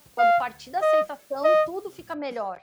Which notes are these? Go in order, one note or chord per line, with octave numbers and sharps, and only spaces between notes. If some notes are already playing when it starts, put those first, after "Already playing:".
F5
D#5
D#5